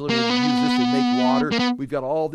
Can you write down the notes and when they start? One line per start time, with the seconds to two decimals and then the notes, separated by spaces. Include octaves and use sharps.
0.09 A#3
0.30 B3
1.52 A#3
1.59 B3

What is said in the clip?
Let me use this to make water. We've got all.